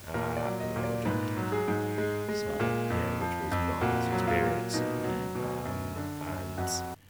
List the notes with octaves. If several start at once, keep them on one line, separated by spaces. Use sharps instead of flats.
A#2 A#4
D5
F#3
D#5
A#2
D5
G#2 B4
F#3
G#4
G#2
G#3
G#3
A#2
F2
F3
F2
A#2 F#4
F#3
F4
A#2
B2 D#4
F#3
B2
F#2
D3
F#2
F2 F#4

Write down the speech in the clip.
uh, and then I got jumped. So Right. yeah, which was not a nice experience, Yeah. um, and